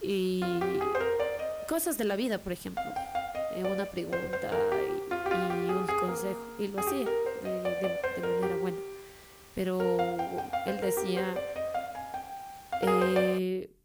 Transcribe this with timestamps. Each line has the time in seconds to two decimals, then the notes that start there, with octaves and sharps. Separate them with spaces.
0.42 F4
0.61 G4
0.81 G#4
0.95 C5
1.00 A#4
1.20 D5
1.39 D#5
2.77 F5
2.96 G5
3.15 F5
3.35 D#5
3.64 D5
4.13 C5
4.33 C5
4.52 A#4
4.72 G4
5.11 F4
5.26 G4
5.31 F4
5.50 G4
5.69 G#4
5.89 G#4
6.08 A#3
6.78 G#4
6.87 G4
7.06 A#4
7.26 C5
7.45 D#5
7.65 D5
7.84 D5
8.04 C5
8.23 A#4
8.43 G4
9.80 A#4
9.99 F5
10.19 G5
10.38 G5
10.53 F5
10.68 C5
10.82 A#4
10.97 G4
11.17 C5
11.36 D5
11.56 D#5
11.74 F5
11.95 G#5
12.14 G5
12.72 F5
12.83 A#4
12.87 G#4
13.01 C5
13.16 D5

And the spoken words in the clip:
y cosas de la vida, por ejemplo, eh, una pregunta y, y un consejo, y lo hacía de, de- de manera buena. Pero él decía, eh,